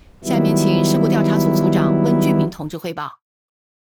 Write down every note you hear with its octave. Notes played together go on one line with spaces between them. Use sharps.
D#3 F#3 G3 B3 E4